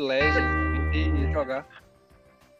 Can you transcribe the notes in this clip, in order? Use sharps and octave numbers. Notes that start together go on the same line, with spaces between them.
D#2 G4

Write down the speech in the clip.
Legends na vida e jogar.